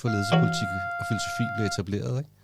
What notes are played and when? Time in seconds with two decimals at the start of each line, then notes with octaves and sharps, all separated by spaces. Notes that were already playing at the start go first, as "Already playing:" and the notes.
0.07 F5
0.32 E3 F#3 F#4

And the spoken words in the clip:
for Ledelsespolitik og Filosofi bliver etableret, ikke?